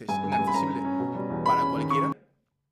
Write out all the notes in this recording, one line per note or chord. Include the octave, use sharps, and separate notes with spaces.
G2 G#5
G2
G#5
G2
B5
C#4 A#5
C#4
C#4
B2
G3
E2
E2 B5
C#4
D#3
C#3 C#6